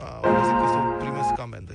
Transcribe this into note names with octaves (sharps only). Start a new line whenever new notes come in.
A#2 G#3 F4 C5 A#5
G#5